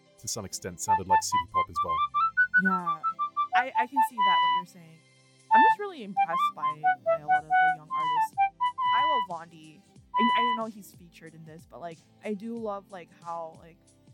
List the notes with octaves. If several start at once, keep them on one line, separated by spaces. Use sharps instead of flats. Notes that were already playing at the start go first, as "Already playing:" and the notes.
A5
A5
B5
C6
D6
C6
D6
D6
E6
F#6
F#6
F#6
E6
D6
E6
D6
D6
F#5
A5
A5
B5
A5
G5
C6
D6
C6
F#5
E5
F#5
F#5
C6
B5
A5
G5
B5
C6
B5
B5